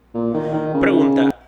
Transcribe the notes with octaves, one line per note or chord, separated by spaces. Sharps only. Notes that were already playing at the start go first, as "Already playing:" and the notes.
A#2
D#3
D#3
C#3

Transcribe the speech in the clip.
Pregunta.